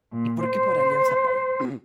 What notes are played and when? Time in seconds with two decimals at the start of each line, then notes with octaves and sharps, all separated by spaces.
0.12 A#2
0.45 C5